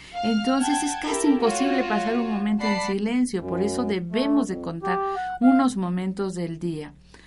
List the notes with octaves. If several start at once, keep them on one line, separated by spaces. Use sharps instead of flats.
F5 F6
F#5 G5 A5 G#6
E4 G4 A4 A#4
F4 F#4 C#5
D5 F#5 A5 B5 C7
F#2
A3
F2
G4
F#5
F5